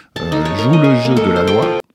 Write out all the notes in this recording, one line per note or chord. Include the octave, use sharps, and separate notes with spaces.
A5
D#4
C#5
A#4
D#5
G#5
A#3
A4
C5
G5
F3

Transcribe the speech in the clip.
jouent le jeu de la loi,